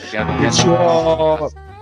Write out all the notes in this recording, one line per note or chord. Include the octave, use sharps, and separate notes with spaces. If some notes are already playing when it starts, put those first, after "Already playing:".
E2
C3
A#2
E3
B2